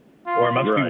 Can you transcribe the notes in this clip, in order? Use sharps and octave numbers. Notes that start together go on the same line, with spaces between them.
F4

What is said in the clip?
or it must Right.